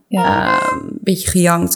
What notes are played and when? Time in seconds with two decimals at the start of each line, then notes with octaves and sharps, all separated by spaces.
0.18 A#4
0.47 C5